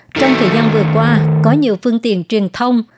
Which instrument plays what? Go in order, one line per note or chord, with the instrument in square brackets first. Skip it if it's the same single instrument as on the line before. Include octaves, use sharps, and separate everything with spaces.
[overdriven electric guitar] D#3 A3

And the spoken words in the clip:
trong thời gian vừa qua, có nhiều phương tiện truyền thông